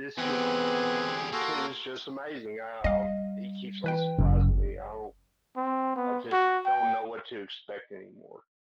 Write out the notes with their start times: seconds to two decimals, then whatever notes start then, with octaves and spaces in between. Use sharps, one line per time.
0.18 E2 D3 B3 C4 G4 G#4 G#5 F#6
1.33 A#3 F#4 A4 C6
2.84 G3 D#5 F5
3.84 E3 B4 G5
4.19 G1 F#2 C#3
5.57 C4
5.96 B3
6.32 F#4
6.66 G5